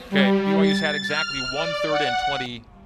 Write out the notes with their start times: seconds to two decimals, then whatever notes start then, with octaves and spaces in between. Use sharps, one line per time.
0.10 G3
0.62 A6
1.08 F6
1.54 D5
1.91 F#5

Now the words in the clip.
Okay, BYU's had exactly one third and 20